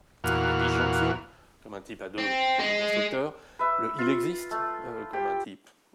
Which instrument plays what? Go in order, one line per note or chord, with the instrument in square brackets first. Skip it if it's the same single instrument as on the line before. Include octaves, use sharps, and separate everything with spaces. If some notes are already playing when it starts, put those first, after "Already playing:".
[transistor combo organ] E2 A#2 F#4 F5
[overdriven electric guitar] C4
G#3
[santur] B4 E5
F4
A3
G4